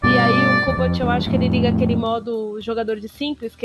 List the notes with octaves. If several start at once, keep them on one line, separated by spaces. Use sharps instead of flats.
G2 B2 D5
E2
F2
E2 G2
F2 A2